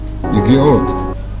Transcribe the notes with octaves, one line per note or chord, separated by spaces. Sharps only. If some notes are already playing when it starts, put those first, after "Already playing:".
Already playing: D#4
F#2 D#3 B3 F#4
G#3 G#4
B3 B4
F#4
C#4 C#5
F#4 F#5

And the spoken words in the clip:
יגיעות,